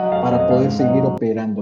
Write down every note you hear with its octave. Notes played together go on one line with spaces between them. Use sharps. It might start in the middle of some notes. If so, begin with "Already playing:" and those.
Already playing: F#3 D#5 F#5
F1 F5
F2 D#5
G#2 F5
G#2
D#5 F#5
F#3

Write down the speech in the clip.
para poder seguir operando.